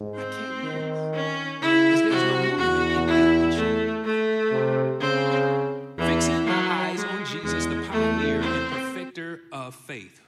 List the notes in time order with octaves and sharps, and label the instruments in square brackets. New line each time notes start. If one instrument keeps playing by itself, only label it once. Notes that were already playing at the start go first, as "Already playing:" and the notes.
Already playing: [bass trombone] G#2
[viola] C4
[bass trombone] D#3
[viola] C#4
[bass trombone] C#3 [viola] E4
[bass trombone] C3 [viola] F#4
[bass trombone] E2 [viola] F#4
[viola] E4
A3
A3
[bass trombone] C3
[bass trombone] C#3 [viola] C4
[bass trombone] E2 [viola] E3
[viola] F#3
G#3
[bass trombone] E2 [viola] G#3
[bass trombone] E2 [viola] A3
[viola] C4